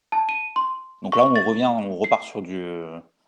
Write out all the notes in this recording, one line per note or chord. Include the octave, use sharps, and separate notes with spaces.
A5
D#7
C6
C#6
A6
C7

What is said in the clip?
Donc là, on revient, on repart sur, du,